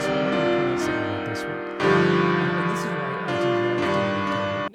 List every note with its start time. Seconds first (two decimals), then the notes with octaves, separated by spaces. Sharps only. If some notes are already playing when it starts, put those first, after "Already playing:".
Already playing: C2 C3 D#3 A#4 D5
0.32 D4 F4
0.81 D#4
1.80 G2 D3 F3 D#4 G4
3.28 D4 F4
3.78 G2 D#3 D4
4.27 D4